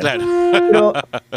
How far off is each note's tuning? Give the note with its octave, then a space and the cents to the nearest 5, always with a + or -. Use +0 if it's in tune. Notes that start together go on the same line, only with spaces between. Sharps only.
F4 +5